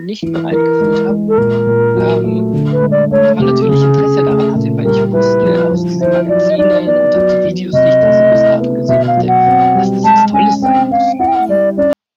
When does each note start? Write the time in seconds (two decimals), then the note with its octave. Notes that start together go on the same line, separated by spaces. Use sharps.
0.22 E3
0.51 E3 A#4
0.80 G#3
1.09 G#3
1.28 A4
1.38 A#2 A#4
1.67 A#2
1.95 F#3
2.24 A3
2.53 D3
2.72 B4
2.82 G#3
2.91 D5
3.11 A3 C#5
3.40 C3 G4
3.62 A4
3.69 C#3 G#4
3.98 C#3
4.26 A3
4.55 A#2
4.84 G3 A#4
5.13 E4 B4
5.42 F3
5.71 F3
6.00 E4 C5
6.29 F#3 D5
6.50 D#5
6.58 D#4 D5
6.87 B3 D5
7.15 F#3
7.44 F#3
7.73 C3 D#5
8.02 A3
8.31 E4
8.60 B3
8.88 B2 E5
9.07 F5
9.17 F#3
9.28 F#5
9.47 C4
9.75 G3
10.04 G#3 A5
10.33 C#4 G#5
10.62 C4 G5
10.91 C4 F5
11.19 E4 F#5
11.28 G5
11.35 F#5
11.49 G3 D5
11.77 C#4 D5